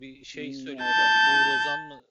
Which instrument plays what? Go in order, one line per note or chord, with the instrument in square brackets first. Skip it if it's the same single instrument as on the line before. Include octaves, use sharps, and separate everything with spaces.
[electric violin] A5 G6